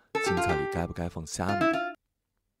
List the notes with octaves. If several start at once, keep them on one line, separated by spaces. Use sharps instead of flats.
A4
G4
F4
G4
F4
E4
F4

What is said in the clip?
青菜里该不该放虾米？